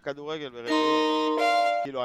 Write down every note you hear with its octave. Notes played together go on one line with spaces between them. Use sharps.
D#4 A#4 C6
D5 F5